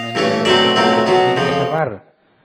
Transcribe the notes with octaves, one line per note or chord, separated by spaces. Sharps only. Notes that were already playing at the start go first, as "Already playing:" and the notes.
Already playing: D#5 F5
G2 E3 A3 C#4
B2 F#3 A3 C4 D5 E5
B1 A#2 F#3 A3 C4
B2 F#3 B3
F2 C#3 F3